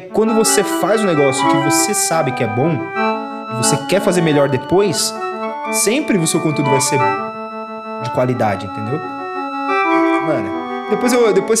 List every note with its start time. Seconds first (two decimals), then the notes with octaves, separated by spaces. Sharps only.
0.09 A3
0.26 C#4 E6
0.44 G4 F#6
0.61 E4
0.71 F#6
0.77 G4
0.93 G4 E6
1.11 G4
1.16 D6
1.28 C#4
1.38 B5
1.44 E4 C#6
1.53 B5
1.61 E4 G5
1.77 G4
1.95 G4
2.12 B3
2.28 B3
2.45 B3
2.61 E4
2.79 G4
2.95 A3 E6
3.13 C#4
3.29 A3
3.47 A3
3.63 C#4 F#6
3.79 C#4
3.97 A3
4.13 F#4
4.30 D4
4.47 D4
4.64 D4
4.81 A3
4.93 F#6
4.97 A3 E6
5.15 F#4
5.20 E6
5.31 A3
5.43 D4 C#6
5.64 A3 D6
5.81 A3
5.98 A3
6.16 F#4
6.32 A3
6.48 A3
6.64 D4 B5
6.75 C#6
6.83 D4 D6
6.99 G4 E6
7.16 A3
7.32 A3
7.50 A3
7.67 A3
7.83 A3
8.00 D4
8.17 G4
8.34 C#4
8.51 C#4
8.67 C#4
8.85 F#4
9.01 C#4
9.18 F#4
9.35 C#4
9.51 C#4
9.68 G4 D6
9.84 E4
9.91 C#6
10.02 G4 D6
10.13 C#6
10.19 E4
10.35 G4
10.52 B3
10.69 G4
10.86 B3
11.02 C#4
11.19 C#4
11.36 A3